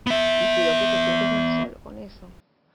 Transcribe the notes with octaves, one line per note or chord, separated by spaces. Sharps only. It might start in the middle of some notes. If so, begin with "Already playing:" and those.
B3 E5